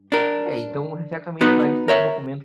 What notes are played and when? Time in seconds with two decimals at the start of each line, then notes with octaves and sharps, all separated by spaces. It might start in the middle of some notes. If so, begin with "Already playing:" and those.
0.12 D4 A#4
1.41 B3 D#4 F#4 B4
1.88 A#4 C#5 E5